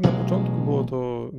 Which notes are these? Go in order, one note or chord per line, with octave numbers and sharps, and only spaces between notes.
A1 B2 F#3 G#3